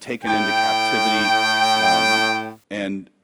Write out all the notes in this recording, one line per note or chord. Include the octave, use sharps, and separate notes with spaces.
A2 G5